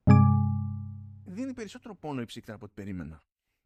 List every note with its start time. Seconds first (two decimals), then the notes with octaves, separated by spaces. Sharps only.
0.07 G2 C3 G#3 G#5 D6